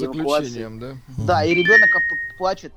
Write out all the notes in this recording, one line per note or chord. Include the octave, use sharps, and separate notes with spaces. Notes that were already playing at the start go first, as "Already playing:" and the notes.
D7
G7
A6
A#6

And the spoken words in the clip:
С эвакуации. да? Да, и ребенок плачет,